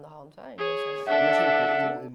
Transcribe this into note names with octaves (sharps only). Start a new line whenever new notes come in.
G#4 C#5
D4 A4 E5 F#5